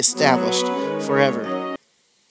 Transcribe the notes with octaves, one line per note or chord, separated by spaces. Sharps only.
F#3 B3
B4
D#3 G#3 C#4
C#5
F#3 C#4 D#5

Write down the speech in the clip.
established forever.